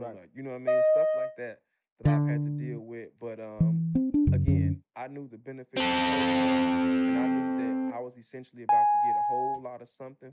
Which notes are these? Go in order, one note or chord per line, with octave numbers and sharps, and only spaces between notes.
D#5
D3
E3
C4
D4
F#2 C#3
F#2 D3 C#4
C4 A4
G#5